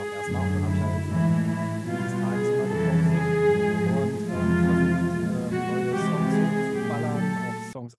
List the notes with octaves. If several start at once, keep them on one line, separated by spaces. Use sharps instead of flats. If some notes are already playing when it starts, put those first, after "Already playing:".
Already playing: G#4
F#2 D3 F#3 A3
E4
A2 E3 G#3 E4
E4
B2 G3 F4
G#4
F2 C#3 E3 G3 A4
G#4
G#2 F3 A3
F2 C3 E3 G#3 F4
A#2 F3 G#3
F#4
C3 E3 G#3 G4
G#4
A#2 F#3 A3 G4
A4